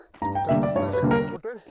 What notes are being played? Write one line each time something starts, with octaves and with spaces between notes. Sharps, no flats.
G2 A#5
G5
D3 G3 A#3 E5
D5
G2 C#5
B4
D3 G3 A#3
A#4